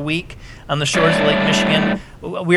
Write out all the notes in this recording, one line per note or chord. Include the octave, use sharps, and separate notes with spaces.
A2 G3 A3 D4 C#5 D5